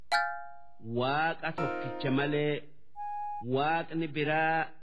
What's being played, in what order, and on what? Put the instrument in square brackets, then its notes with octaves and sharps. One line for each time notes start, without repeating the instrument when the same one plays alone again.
[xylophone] F5 G#5 F6 G6 A6
[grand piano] C4 D#4 F4 A#4 E6
[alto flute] G#5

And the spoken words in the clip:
waaqa tokkicha malee waaqni biraa